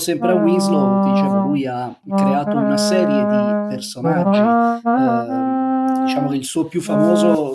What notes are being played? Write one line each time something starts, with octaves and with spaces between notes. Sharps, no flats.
A#3
G#3
G3
G3
G#3
A#3
G#3
E3
F3
G3
G#3
A#3
A#3
C4
A#3
C4
G#3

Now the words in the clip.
sempre a Winslow, ti dicevo, lui ha creato una serie di personaggi, eh, diciamo che il suo più famoso,